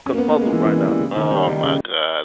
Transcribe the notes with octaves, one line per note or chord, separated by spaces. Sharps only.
C#4
A#3
B3
A#3
G#3
E3
E3
G3
E3
C#3
D#3
G3
D#3
C#3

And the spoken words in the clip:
confuzzled right now. Oh my God,